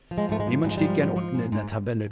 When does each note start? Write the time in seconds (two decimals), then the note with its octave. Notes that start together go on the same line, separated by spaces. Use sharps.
0.11 F3
0.18 G#3
0.29 G#2 A3
0.40 G#3
0.47 F3
0.64 G#2 G3
0.71 G#3
0.77 F3 G3
0.98 G#2
1.16 F3
1.34 G#2
1.52 G#2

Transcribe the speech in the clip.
Niemand steht gern unten in der Tabelle.